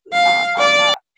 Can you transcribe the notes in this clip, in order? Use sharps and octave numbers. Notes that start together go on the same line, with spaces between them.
F5
D5